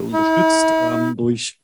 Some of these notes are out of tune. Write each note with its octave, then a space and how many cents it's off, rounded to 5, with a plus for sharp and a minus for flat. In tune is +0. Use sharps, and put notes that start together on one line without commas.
E4 -40